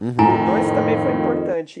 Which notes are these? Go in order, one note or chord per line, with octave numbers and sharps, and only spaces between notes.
F2 A2 D#3 E4 G#5 A#5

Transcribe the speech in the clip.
né? O 2 também foi importante.